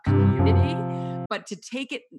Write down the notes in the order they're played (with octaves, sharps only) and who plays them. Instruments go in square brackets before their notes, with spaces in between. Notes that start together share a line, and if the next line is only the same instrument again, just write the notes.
[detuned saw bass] G2 [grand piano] C3
[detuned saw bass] F#2 [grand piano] F3